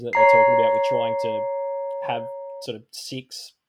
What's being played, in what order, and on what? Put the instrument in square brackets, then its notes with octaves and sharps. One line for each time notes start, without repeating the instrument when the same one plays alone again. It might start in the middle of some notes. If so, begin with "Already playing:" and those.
[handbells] C#5 A#5 C7